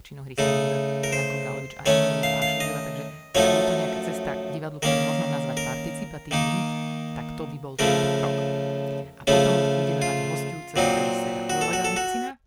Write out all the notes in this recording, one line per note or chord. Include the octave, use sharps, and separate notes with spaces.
C#3 A3 D#4
A#4
C5
D#3 A3 C#4 C#5
F5
F5
D#5
F#2 F3 A3 D#4 C#5
D#3 A#3 C#4 A#4
A#4
D#3 A#3 D#4
C#3 F3 A3 C#4 A#4
C#3 F3 A3 C#4
F4
A#2 F#3 C4 D#4
F#4
A4
F#4
A4
F#4